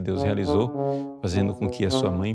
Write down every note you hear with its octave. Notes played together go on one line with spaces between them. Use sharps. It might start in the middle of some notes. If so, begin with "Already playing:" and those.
C#3
D3
C#3
B2
B2
C3